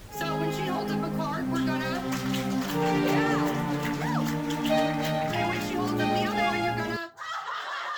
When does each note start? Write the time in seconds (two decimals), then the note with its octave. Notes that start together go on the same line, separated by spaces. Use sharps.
0.12 D#3 G#3 C4 G#4
1.42 C3 G3 C4
2.73 D3 F3 A#3 D4 G4 A#4
4.03 D#3 A#3 D4
4.68 D#5 G5
5.01 D#5 G5
5.34 A#2 F3 G#3 D4 F5 G#5
5.99 D#5 G5
6.32 F5 G#5
6.65 A#2 G#3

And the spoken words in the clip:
So when she holds up a card, we're gonna, yeah, Woo! And when she holds up the other one, you're gonna,